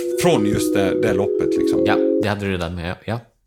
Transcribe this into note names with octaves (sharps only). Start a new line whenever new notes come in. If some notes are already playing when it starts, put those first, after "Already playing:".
Already playing: F4 B4
F#4
D#4
D#4
B4
F#4
G#4
E4
C#4
C5
G#4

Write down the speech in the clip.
från just det, det loppet liksom. Ja, det hade du redan med, ja.